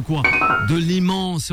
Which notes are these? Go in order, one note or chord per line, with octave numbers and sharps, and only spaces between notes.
C#7
D#7
E6
F6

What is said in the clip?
quoi? De l'immense